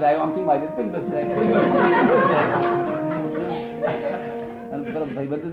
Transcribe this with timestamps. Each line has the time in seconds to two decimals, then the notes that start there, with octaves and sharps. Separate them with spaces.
0.11 D#4
0.88 F4
2.45 F4
2.85 D#4
3.23 A#3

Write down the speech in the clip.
જાય? આમથી મારી બસ જાય. અને ભાઈબંધ